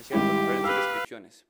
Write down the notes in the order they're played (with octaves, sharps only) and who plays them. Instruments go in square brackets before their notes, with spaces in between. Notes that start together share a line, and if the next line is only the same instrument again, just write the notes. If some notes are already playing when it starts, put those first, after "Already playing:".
[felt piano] G#1 G3 E4 [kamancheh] G4
[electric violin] B4 F5 [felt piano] E6